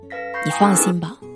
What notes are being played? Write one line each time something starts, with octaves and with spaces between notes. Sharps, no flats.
B4 F5 A#6 B6
F5 B5 C#6 G6 A#6 C7
G5 G#5 A#5 C#6 D#6
A#3 C4 D4 G#4 A4
D#4 E4 B4